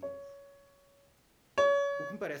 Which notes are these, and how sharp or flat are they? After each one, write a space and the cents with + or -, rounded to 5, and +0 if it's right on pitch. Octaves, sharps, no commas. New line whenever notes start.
C#5 +15
C#5 +30